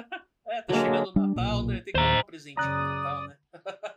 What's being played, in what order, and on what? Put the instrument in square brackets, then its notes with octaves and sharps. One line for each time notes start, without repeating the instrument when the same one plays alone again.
[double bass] D3 A#3 [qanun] F#3 G#3
[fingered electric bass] G3 D4
B1 A#2
[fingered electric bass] D#2 [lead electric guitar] C5 A#5
[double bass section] F#2 C#3 [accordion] D5 D#6 [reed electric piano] A#5 F#6